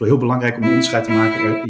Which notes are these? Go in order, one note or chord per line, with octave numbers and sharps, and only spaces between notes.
E4
E4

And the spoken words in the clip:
heel belangrijk om een onderscheid te maken.